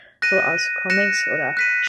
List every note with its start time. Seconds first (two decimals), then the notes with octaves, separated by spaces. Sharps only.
0.22 F#6 A#6 D#7
0.90 F#6 A#6 C#7 E7
1.57 F#6 B6 D#7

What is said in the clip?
so aus Comics oder